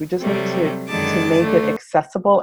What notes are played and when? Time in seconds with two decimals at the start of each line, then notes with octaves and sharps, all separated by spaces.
0.19 C3 F#3 G3 A3 C4
0.88 F#2 D3 D#3 G#3 A5 D6
1.39 D3 A3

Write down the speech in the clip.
We just need to to make it accessible